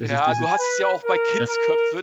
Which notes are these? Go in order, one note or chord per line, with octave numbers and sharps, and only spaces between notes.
G#5
B4
A#4
A#4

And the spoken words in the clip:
Das ja, du hast es ja auch bei Kindsköpfe, ja.